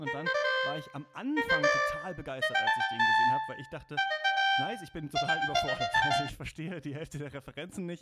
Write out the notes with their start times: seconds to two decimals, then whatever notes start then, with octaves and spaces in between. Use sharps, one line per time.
0.06 A#4
0.26 C5
0.34 D5
0.44 C5
1.36 A#4
1.49 C5
1.63 D5
2.42 D#5
2.55 G5
2.67 A5
2.80 G5
2.99 A5
3.97 G5
4.11 D#5
4.24 G5
4.37 G5
5.16 F5
5.29 G5
5.41 G5
5.54 F5
5.68 D#5
5.80 F5
5.94 A5
6.02 G5
6.11 F5